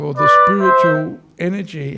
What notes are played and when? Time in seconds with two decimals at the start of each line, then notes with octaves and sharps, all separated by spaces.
0.17 B4 D5
0.60 C5 E5